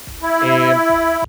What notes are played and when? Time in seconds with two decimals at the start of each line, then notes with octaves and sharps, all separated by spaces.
0.22 E4